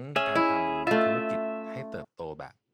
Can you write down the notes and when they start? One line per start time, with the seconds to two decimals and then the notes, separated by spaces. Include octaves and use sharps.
0.16 C#4 G#4 E5
0.35 E4
0.87 A3 F4 E5